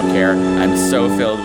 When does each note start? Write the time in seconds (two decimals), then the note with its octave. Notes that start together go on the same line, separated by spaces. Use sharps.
0.03 F#2
0.97 G2